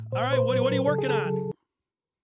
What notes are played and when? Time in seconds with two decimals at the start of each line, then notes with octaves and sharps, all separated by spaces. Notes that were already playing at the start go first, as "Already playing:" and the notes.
Already playing: A2
0.12 A#2 C5
0.31 A#2 C5
0.37 B4
0.49 F#3
0.62 A#4
0.69 F#3
0.87 C#3 A4
0.98 G#4
1.07 C#3 A4
1.25 F#3